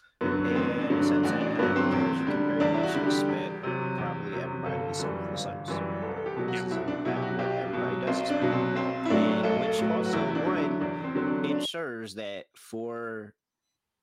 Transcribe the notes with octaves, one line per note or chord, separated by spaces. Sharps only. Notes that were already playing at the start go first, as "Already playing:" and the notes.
F#2 D3 F#3 B3
B3
A1 C4
D4
G2 D3 F#3
D4
A1 F#4
D4
G2 D3 F#3 B3
C4
E2
D3 G3
E2 D4
E4
F#4
D3 G3
G4
E2
C3 F#3
E2
C3 F#3
G1 A4
F#2 E3 G3
G1
F#2 E3 G3
C2 A4
A4
G4
B2 F#3
F#4
C2 E4
D4
B2 F#3 E4
G4
F#4
B1 G4
B2 F#3
B1 C4
D4
B2 F#3
C4
B1 C4
E4
A2 F#3 D4
B1 A4
A4
A2 F#3
B4
F#4
E2 E4
E4
D4
D3 F#3
E4
E2 D4
C4
D3 F#3 C4
D4
D4